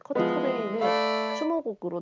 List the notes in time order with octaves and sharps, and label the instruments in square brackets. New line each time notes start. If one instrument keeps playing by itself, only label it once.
[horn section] E3 G#3 [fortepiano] F3 B3
[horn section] A3 [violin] D5 B5 [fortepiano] F5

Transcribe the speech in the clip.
커트 코베인의 추모곡으로